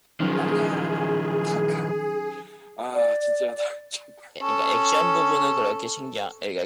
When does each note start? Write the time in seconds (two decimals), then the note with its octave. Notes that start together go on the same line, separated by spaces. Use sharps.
0.20 D#3 F3 F#3 C#4 D#4 G#4
2.95 D5
4.42 C#4 A4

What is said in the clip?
땅이야 탁아 진짜 참 예, 그러니까 액션 부분은 그렇게 신경, 그러니까